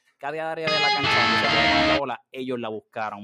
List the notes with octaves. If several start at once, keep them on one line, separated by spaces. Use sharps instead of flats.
G#4
E3 A4
D#4 F5